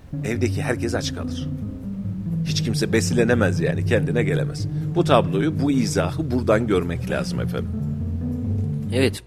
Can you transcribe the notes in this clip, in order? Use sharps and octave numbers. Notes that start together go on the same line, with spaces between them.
D3 C#4
D4
C#4
G2
D3
F2 C#4
D3 C4
F2 B3
D3 C4
G#2 G#3
G3
G#2 F#3
E3
G2 D#3
D3
G2 F3
D3 F#3
G2 F3
D3 E3
G2 E3
D3 D#3
G#2 D3
D#3
D3
G#2 D3
D3
D#3
D3
G2 D#3
D3 E3
G2 D#3
D3
E3
F2 D#3
C3
F2
C3
E2
B2
F#3
E2 F3
B2
F2 A3
G#3
A3
D3
F2 A#3
D3 B3
G2 A3
D3
G2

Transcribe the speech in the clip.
evdeki herkes aç kalır. Hiç kimse besilenemez yani kendine gelemez. Bu tabloyu, bu izahı buradan görmek lazım efendim. Evet